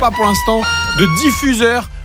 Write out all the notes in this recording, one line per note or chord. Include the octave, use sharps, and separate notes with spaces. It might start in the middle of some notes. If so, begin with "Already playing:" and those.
B5
A#5 F6
C#6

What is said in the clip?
pas pour l'instant de diffuseur